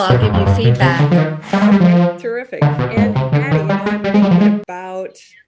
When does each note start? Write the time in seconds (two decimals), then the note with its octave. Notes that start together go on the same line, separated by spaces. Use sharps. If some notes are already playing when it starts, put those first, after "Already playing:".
0.10 B2
0.22 G#2
0.34 F2
0.46 G2
0.64 B2
0.81 C3
0.99 D3
1.11 F3
1.18 D#3
1.53 G3
1.62 G#3
1.71 G3
1.80 F3
2.62 D3
2.79 B2
2.97 G#2
3.15 C3
3.32 D3
3.51 D#3
3.69 G3
3.86 G#3
4.04 G3
4.14 G#3
4.22 G3
4.31 F3
4.41 G#3